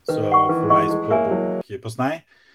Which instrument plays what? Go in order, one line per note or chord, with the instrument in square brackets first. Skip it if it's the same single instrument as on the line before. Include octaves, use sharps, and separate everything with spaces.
[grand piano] D#3 [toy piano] B4
[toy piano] D#5 F#5 C#6
[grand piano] E3 [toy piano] B4
[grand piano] G#3
[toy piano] D#5 F#5 C#6
[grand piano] G#3 [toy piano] E4
[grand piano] A#3 [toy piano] A#4 C#5 E5 G#5
[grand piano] F#3 [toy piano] E4